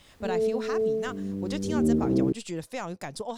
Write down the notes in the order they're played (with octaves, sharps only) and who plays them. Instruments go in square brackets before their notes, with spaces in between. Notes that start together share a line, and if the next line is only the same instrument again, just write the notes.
[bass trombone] A3
A3
G2
D#2
C2